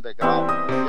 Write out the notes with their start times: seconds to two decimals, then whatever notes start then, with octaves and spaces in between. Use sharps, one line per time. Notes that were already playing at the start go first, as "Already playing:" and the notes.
0.21 E3 G3 B3 C4 E5
0.49 D#5 D#6
0.69 C3 C4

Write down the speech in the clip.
legal e